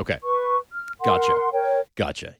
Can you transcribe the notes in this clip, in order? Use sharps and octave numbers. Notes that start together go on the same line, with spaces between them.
B4 C#6
F6
A#4 F#5 C6
A#4 C#5 G5